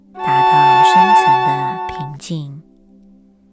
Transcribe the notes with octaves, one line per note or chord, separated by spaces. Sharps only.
F#4 A5